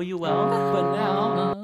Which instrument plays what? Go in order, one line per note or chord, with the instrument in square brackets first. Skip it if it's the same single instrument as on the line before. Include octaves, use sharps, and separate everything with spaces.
[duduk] C#3 [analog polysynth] F#3
[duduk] C#3 [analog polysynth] F#3
[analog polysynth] G3
F#3
F3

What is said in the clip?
you well, but now